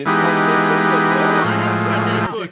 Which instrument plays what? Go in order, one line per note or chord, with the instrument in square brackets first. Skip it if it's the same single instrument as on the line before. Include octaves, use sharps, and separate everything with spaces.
[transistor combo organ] E3 G#3 B3 D#4 G4
A2 F3 G#3